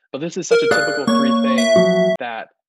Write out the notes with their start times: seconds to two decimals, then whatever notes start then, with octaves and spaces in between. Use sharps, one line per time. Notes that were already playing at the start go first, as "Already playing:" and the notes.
0.51 A#4
0.71 G#4 D5 F5 F#6
1.07 A#3 C#5 C#6
1.58 E5
1.76 F3 F#3 F#4